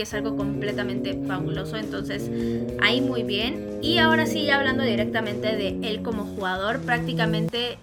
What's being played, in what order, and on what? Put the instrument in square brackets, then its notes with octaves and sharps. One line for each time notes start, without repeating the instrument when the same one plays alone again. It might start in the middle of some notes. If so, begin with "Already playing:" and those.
[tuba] C#3
B2
C#3
D#3
C#3
A#2
B2
G#2
A#2
G#2
A#2
B2
F#2
F#2
E3
E3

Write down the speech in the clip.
es algo completamente fabuloso. Entonces ahí muy bien. Y ahora sí, ya hablando directamente de él como jugador, prácticamente